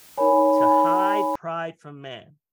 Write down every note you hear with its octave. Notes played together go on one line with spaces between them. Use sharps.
D#4 A#4 C#5 G#5 B5
G#5 B5